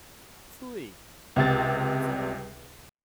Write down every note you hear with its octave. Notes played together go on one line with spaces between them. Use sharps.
C#2 C3 A6